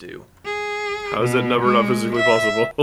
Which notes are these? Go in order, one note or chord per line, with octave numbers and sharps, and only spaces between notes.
G#4
B2
G#3
E5